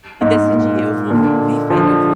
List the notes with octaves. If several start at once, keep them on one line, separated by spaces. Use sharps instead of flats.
G#2
A#2
A#2 D3
D3 F3